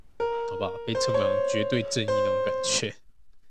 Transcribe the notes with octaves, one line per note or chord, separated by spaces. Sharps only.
A#4
C5
C#5
C5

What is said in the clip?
好不好？被称为绝对正义那种感觉。